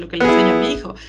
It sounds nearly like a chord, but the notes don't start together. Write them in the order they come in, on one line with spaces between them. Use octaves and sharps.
B3 G#4 E4